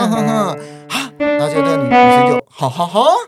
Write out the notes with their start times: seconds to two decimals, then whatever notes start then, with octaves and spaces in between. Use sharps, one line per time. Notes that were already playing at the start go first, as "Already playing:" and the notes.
0.15 D3
1.20 D4
1.55 C#4
1.91 B3